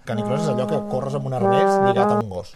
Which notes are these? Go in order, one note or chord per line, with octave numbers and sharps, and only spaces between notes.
G#3
G3
G3
G#3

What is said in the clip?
Canicross és allò que corres amb un arnès lligat a un gos.